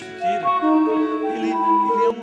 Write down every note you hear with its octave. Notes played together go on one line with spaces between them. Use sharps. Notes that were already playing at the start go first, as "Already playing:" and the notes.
F5
C#6
D#4
A4
G5
E4
B5
A#4